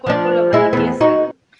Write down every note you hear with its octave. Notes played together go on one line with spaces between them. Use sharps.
F3 D4
G#3 E4
E2 B3
D#4 F#4